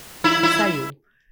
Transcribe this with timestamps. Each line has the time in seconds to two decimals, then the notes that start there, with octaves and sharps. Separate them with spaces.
0.24 E4
0.43 E4